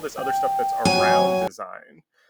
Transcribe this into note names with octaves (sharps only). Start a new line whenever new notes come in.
G5
F#3 G#5